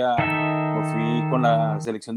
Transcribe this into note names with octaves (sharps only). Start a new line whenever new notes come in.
D#3 D#4 A4 E5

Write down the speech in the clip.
a, me fui con la selección